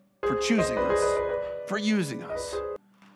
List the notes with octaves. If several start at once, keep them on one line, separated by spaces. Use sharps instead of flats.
G#4 C5
C5 D#5
B4 D5
G#4 C5
B4 D5
B4 D5
B4 D5
D#5
B4 D5
G#4 C5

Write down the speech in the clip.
for choosing us, for using us.